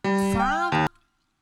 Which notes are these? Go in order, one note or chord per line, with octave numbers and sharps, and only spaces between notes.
G3
G5
D#2